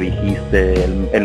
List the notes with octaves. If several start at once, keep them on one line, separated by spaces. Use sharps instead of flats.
D#2 A2 C4
B1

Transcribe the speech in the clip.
dijiste, el,